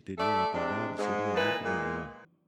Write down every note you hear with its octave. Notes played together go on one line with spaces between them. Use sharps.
A3 A4 D5 E5
C3 G#3 D4
G#2 G#3
A#2 E3 B4 D#5 A5
A#2 G#3